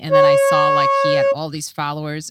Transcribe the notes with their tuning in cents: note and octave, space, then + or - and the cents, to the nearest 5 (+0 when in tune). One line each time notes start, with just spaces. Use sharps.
C#5 -10